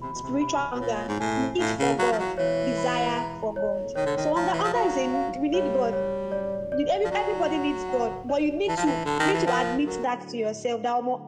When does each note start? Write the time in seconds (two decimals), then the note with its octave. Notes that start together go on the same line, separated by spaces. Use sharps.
0.02 C3 B5
0.13 B2
0.23 C3
0.41 B5
0.74 B2
0.80 A#2 C#5
1.08 G#2
1.20 A2 G#5
1.59 A2 F5
1.79 C#3
1.98 F#3 F5
2.12 F3
2.19 F#3
2.38 E3 C#5
2.77 B5
3.17 A#5
3.56 C#5
3.96 D#3 C#5
4.06 D3
4.17 D#3
4.35 F3 A#5
4.53 E3
4.64 F3
4.74 F#3 F5
5.14 F5
5.53 G3 C#5
5.93 C#5
6.32 D5
6.72 D5
7.04 F3
7.11 F#3 D5
7.50 F#5
7.89 F#5
8.29 D5
8.68 E3 A5
8.77 F3
8.86 E3
9.05 D3 A5
9.19 D#3
9.33 E3
9.47 F3 A#4
9.87 F#3 A#4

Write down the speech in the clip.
Spiritual hunger, need for God, desire for God. So hunger, hunger is a need. We need God. Every, everybody needs God, but you need to need to admit that to yourself that